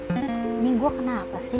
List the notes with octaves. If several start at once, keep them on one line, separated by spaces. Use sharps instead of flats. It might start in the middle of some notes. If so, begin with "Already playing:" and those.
F3
B3
C#4
A#3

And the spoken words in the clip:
ini gue kenapa sih?